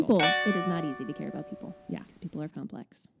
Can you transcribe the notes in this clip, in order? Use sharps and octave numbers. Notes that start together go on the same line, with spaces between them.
F#4 D5